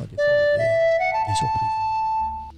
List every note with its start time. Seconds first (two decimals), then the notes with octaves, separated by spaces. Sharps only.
0.18 D5
0.58 E5
0.99 F#5
1.13 A5
1.27 A5